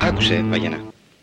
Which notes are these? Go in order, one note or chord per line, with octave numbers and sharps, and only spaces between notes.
G#2
G2
A2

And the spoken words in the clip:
Άκουσε, Βαγενά.